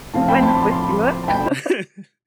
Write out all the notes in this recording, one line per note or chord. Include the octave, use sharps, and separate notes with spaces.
A2 F3 C4 F5 A5
G5 B5
A5 C6
B5 D6
A5 C6
A5
B2 A3 D4 G5 B5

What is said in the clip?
bueno, pues y luego.